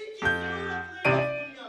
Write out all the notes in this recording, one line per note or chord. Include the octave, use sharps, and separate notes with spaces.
F2 G6
A1 C3 D5 D7 D#7
D5